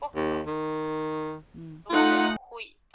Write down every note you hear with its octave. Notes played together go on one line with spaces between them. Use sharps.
D#2
D#3
A3 D#4 F4 F#5